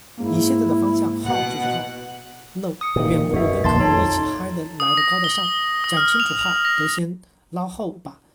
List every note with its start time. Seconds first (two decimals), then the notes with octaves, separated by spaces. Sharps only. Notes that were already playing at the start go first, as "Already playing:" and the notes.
0.17 G#2 A#3 E4
1.25 B2 F#5
2.81 D#6 C#7
2.96 A#2 D#3
3.34 F#2 B2 F#4 E5
3.64 A#1 D#2 A5 C6 A6
3.80 F2 D#4 C#5
4.80 D#6
4.97 A#6
5.24 G7
5.84 D#6
5.97 F6
6.20 F7
6.39 F7
6.65 A#6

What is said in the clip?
以现在的方向，号就是号，no 远不如跟客户一起嗨的来的高大上。讲清楚号，得先捞后吧。